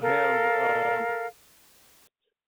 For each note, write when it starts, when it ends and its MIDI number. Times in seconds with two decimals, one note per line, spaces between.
0.01 1.27 69
0.01 1.27 70
0.01 1.27 77